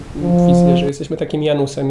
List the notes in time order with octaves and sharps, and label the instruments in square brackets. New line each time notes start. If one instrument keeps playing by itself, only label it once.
[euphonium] F3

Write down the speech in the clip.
wizję, że jesteśmy takim Janusem.